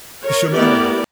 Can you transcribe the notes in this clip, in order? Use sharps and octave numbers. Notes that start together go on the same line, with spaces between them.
A#4 C#5
A3 B3 E4 G4 A#4 D5